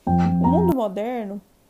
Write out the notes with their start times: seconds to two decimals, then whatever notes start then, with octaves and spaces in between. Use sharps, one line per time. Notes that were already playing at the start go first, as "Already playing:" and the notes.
0.07 F2 G5
0.26 F2
0.44 F2 A#5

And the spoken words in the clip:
O mundo moderno